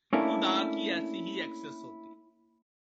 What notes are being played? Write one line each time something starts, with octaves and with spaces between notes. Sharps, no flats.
A3 A#3 C#4 D4 E4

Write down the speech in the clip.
खुदा की ऐसी ही एक्सेस होती।